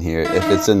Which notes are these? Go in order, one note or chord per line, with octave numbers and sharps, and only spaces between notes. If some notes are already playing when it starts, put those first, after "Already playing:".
E4
D#4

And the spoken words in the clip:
here. If it's in